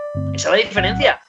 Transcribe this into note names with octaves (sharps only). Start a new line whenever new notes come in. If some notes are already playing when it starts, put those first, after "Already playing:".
Already playing: D5
G2 D3 A3 C4
A#1 A2 F#3 C4 F#5
D#5